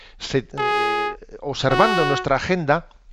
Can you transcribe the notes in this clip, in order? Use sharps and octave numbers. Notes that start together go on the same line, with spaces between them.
G#4
F#4